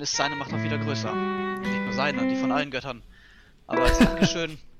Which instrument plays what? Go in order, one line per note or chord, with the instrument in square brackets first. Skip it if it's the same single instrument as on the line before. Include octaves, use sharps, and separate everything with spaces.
[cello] A#4
A2 E4
G3 F#4
G3 B4
C4
[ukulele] E4 B4